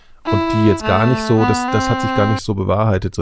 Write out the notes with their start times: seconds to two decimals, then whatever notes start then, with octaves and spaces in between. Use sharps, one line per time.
0.26 E4
0.82 A3
1.39 B3
1.68 C4